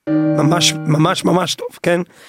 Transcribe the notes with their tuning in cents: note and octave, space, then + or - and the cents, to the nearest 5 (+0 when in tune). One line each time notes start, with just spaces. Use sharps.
D#3 +0 D5 +0